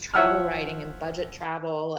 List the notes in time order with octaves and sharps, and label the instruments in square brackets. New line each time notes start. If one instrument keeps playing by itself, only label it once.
[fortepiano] F3 C#5 E5 F#5 E6 F6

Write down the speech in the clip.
travel writing and budget travel